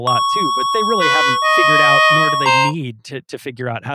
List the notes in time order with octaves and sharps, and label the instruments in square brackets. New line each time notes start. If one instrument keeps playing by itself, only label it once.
[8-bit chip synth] C#6
[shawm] B4
D#5
[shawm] C5 [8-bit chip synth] A#5